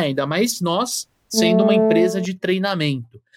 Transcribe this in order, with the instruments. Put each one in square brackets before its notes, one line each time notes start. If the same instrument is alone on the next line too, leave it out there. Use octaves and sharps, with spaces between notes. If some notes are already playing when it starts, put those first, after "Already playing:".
[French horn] A3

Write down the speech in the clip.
Ainda mais nós sendo uma empresa de treinamento.